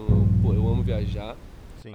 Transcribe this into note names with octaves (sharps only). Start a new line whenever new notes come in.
A#1 G2 F3